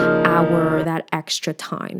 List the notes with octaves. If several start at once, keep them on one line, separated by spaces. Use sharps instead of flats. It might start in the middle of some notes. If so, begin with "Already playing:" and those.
Already playing: C#3 F3 A#3 D#4 F6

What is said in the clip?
hour or that extra time.